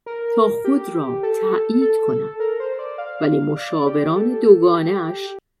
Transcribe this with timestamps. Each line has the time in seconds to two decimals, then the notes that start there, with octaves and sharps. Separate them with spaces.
0.06 A#4
0.65 G4
1.23 A4
1.81 A4
2.40 A#4
2.60 C5
2.79 D5
2.98 F5
3.56 D5
3.86 G4
4.15 A4
4.73 G4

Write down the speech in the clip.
تا خود را تایید کند. ولی مشاوران دوگانه اش